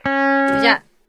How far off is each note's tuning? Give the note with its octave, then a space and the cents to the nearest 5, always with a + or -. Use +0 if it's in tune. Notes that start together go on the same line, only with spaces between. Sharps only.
C#4 -15